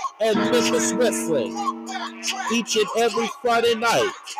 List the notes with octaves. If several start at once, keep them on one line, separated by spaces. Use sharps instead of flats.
A#3 E4 A4 D#5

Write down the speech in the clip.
and Memphis Wrestling each and every Friday night